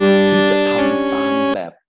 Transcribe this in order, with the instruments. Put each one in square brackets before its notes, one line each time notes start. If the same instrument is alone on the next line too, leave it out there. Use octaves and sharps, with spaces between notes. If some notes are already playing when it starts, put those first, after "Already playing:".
Already playing: [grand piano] G3 [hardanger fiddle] D4
[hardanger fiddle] C#4